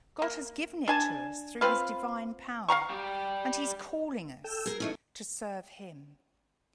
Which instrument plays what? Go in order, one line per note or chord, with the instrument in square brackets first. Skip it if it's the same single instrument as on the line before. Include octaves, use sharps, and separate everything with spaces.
[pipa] A#3
D4 G#5 A5
C4 F4 B4 F5
F5 F#5 A#5 C#6
[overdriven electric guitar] G3 G4
[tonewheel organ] A4 G5 E6
[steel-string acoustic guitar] G#4 A#4
[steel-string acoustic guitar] E3 A3 C#4 [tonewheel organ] D#4 E4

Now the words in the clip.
God has given it to us through his divine power, and he's calling us to serve him.